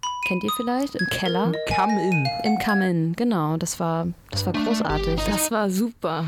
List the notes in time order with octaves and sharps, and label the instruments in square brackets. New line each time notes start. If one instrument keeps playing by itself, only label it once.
[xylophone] B5
D#7
D#6
G#6
A#4
D#5
G#5
A#6
D#7
F5
F#5
G#6
[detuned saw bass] G2
[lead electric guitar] A3 [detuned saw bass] D4
[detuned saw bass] G1 [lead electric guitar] G4
[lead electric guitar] D#4 D#5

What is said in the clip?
Kennt ihr vielleicht? Im Keller. Come in. Im Come-In, genau. Das war, das war großartig. Das war super.